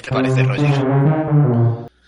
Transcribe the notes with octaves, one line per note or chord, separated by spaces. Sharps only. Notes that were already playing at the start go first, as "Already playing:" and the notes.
C3
D3
C#3
C3
C#3
D#3
D3
B2
A#2